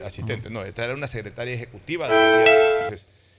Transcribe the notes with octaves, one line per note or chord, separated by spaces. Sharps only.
E4 A4 G5
E5 F5